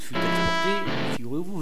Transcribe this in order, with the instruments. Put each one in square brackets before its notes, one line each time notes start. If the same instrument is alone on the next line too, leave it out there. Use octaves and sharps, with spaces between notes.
[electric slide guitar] F3 G#3 C#4 [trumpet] E4
[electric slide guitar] C3 D#3 F#3 A3 C4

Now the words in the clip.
fut exporté, figurez-vous,